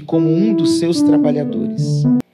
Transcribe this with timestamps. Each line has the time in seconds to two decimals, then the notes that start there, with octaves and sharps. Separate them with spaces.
0.12 E4
0.95 D4
1.23 B3
1.38 B3
1.49 A3
1.78 D3
2.04 B3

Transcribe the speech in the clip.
como um dos seus trabalhadores.